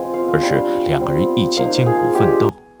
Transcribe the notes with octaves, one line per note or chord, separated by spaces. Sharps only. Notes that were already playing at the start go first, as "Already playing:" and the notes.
Already playing: G#3 C4 F4
F5
F5
G3 D4 F4
G3 C4 F4
F3 A#3 D#4 F5
G#4
G#3 D4 F4 G4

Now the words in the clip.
而是两个人一起艰苦奋斗，